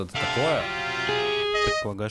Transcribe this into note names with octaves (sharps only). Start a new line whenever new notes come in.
D3 G4 A4 E5 F5
F#3 F4
G#4
D#5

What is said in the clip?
это такое? Предполагаю,